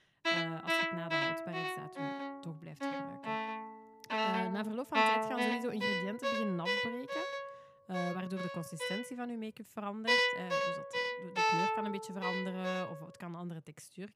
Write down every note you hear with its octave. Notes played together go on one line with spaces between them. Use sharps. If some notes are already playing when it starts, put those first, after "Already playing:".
E4
E4
E4
F#4
C#4
C#4
A3
A3
A3
B3
B4
C#5
B4
C#5
C#5
C#5
B4
B4
C#5
B4
A4
B4
C#5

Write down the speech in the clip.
uh, als je het na de houdbaarheidsdatum toch blijft gebruiken. Uh, na verloop van tijd gaan sowieso ingrediënten beginnen afbreken, waardoor de consistentie van je make-up verandert. dus dat de, de, kleur kan een beetje veranderen of het kan een andere textuur